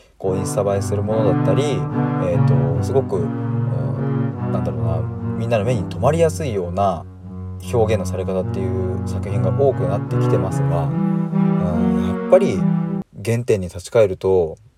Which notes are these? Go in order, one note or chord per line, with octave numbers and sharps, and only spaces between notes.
B2 D3
G2 B2
B2 D3
B2 D3
A#2 C#3
G2 B2
A#2 C#3
A#2 C#3
G2 B2
F#2 A#2
F#2 A#2
E2 G2
F#2
F#2
F#2
F#2 A#2
G2 B2
A#2 C#3
B2 D3
C#3 E3
E3 G3
E3 G3
F#3 A#3
E3 G3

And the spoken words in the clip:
こうインスタ映えするものだったり、えーと、すごく、うん、なんだろうなみんなの目に留まりやすいような表現のされ方っていう作品が多くなってきてますが、うん、やっぱり原点に立ち返ると